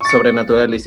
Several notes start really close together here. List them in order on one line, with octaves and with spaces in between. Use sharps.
C#6 A6 C#7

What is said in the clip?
sobrenaturales